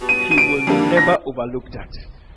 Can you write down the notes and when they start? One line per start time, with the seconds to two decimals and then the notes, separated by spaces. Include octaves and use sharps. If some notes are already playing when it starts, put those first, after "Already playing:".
Already playing: B2 G3
0.09 D#7
0.31 D#7
0.38 D7
0.67 F2 D3 G3 A#3 D4
0.97 A#6